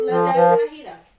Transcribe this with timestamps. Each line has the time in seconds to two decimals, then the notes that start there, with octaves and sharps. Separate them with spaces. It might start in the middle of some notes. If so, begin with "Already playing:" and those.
Already playing: A4
0.10 F3
0.34 F3 B4
0.49 A#4